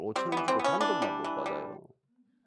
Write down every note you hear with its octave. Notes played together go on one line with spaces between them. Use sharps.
G3 C4
E3 B3
C4
B3
C#4
E3 D4
G3
E3
G3